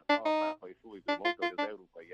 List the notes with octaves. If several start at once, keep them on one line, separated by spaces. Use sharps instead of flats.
D4
D#4
D4
F4
F4
D4